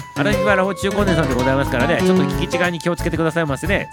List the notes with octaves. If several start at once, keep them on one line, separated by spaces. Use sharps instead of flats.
C#3
C5
G#3
E4
E2
D#4
A#3
F#3
C#3
C4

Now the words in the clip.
アラフィフアラフォー中高年さんでございますからね、ちょっと聞き違いに気をつけてくださいませね。